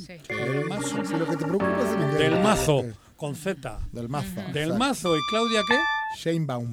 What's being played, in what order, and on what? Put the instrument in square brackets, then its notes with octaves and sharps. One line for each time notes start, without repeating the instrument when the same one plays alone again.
[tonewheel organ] F#4 D5 [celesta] C7
[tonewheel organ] C#4 D4 A#4
[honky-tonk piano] F#2 [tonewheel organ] A3 [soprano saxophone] G4 [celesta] D5 C#6 G#6
[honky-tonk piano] A6
[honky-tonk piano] D#2 [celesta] D#5 F5 [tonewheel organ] A5 A#5
[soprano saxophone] D6
[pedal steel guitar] A5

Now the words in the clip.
Sí. Sí, Del Mazo. sí. Si lo que te preocupa es el inglés. Del Mazo, con Z. Del Mazo. Del exacto. Mazo y Claudia, ¿qué? Sheinbaum.